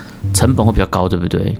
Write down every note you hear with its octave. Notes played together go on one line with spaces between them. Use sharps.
G2
F2
G2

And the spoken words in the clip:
成本会比较高，对不对？